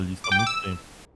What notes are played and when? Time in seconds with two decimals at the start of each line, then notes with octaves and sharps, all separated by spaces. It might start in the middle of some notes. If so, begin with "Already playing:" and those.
0.24 D6
0.32 G5
0.39 D6
0.47 E6